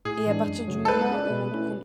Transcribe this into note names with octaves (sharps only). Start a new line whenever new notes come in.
A2 G#4
E3 G#3 D4
F#2
C#3 F#3
A4
G#3 B4
C#4 G#4 D5
B2
A3 C#4 E4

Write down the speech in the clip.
Et à partir du moment où on ne compte